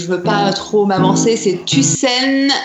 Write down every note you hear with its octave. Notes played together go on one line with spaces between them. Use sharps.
E3 G#3 C4 F4
E3 A3 C4 D#4 F#4
C#3 E3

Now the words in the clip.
je veux pas trop m'avancer. C'est Tussen